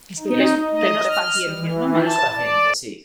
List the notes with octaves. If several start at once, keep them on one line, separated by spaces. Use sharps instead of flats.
D#4
D#5
F6
E3
A5
D5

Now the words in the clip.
Es que Tienen menos paciencia, ¿no? Menos paciencia, sí.